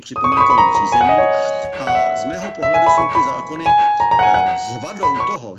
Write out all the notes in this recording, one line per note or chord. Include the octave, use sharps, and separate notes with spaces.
D#6
C#6
D#6
B5
C#6
B5
A#5
A#5
G#5
F#5
D#5
C#5
F#5
E5
E5
G#5
B5
C#6
B5
G#5
A#5
A#5
F#5
G#5
F#5
B5
C#6